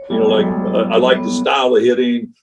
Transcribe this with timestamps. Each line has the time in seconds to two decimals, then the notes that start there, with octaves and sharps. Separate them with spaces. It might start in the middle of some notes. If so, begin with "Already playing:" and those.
Already playing: C#5
0.10 G3 A3
0.17 B3
0.28 F#3 G#3
0.41 G3 A4
0.47 F#3 G#3
0.66 E4
0.90 C#5
1.15 B3